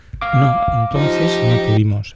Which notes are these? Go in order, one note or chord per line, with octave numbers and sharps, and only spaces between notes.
F5 D6
F3 D#4 G4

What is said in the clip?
No, entonces no pudimos.